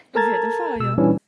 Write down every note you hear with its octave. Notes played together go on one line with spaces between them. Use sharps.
A4 A#4 A5 A#5 G#6 A6
B2 E6
A#2 E3 G3 C#4 D4 E4